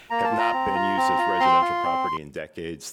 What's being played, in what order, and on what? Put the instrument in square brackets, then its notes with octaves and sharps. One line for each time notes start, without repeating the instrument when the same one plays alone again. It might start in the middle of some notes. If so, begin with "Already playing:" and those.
[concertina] A#3 A#5
A5
F4
A#5
C4
F4
C4
F4
C4 C6
F4
C4